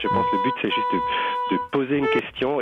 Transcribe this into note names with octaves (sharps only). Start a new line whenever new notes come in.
B4
B4
A4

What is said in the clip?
Je pense que le but c'est juste de, de, poser une question